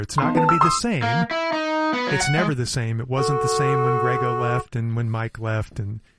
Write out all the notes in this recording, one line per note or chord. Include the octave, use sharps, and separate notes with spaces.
B1 C6
B3 A5
E6
C6 D#6
A#3
E4
D#4
B3
F#3
F#5
G#3
F#4 A4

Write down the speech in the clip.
It's not going to be the same. It's never the same. It wasn't the same when Greggo left and when Mike left and